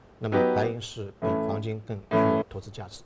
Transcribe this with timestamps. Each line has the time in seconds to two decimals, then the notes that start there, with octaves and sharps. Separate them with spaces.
0.32 F#3 B3 D#4 G4 B4
1.22 A2 E3 A3 C#4
2.11 A2 E3 A3 C#4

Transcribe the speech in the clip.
那么白银是比黄金更具有投资价值。